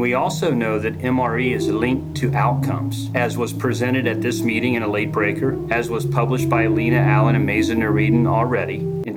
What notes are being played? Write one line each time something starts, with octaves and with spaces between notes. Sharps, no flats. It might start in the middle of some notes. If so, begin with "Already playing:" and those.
Already playing: G#2 F#3 C#4
D#3
F#2
D#3
G4
F#4
F4
E4
E2 D#4
C#3
C4
A2 C#4
E3
A2 D4
F#3 E4
E4
G2 D#4
D#4
D#3
E4
C#2 F4
F#4
F4
C#3
F2 E4
F4
E4
D#4
C#3
D4
C4
F2 C#4
E4
D#4
C#3
E4
G2
G4
E3
G4